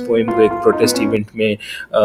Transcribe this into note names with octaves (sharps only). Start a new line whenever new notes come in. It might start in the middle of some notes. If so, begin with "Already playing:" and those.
Already playing: B3
F4
F4
D#4
B3
C#4